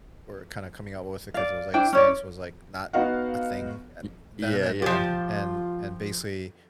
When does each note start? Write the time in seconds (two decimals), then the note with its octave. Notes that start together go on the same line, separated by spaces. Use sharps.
1.34 D5 F5
1.74 D4 E4 C5 G5
1.93 C#4 C#5 D5
2.93 B3 D#4 F#4 F5 F#5
4.82 F3 F4 G4